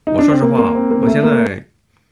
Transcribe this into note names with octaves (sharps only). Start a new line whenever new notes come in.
D#4
D4
C4
A#3
A#3
C4
A#3
A#3
A3
A#3